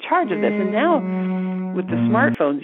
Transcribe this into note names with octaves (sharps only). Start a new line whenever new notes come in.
G#3
F#3
A#2